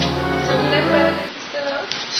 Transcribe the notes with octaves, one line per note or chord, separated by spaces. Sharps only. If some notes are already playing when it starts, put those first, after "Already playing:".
Already playing: D#2 C#3 F3
F#4 F#5
F2 D3 G3 G#4 G#5
E4 E5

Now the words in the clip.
Segunda de Pedro dijiste dos.